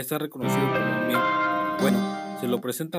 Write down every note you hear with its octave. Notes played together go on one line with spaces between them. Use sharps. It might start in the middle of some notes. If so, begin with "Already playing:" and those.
C3 E3 G3
D#4 C5
F5 C6 F6
G3 G4